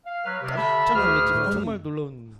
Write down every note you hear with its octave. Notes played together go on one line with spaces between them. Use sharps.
F5
F#3 B4 F6
C3
D3 E5 A5 B5
D2 G#4 F6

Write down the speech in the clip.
깜짝 놀랐지만 네. 정말 놀라운.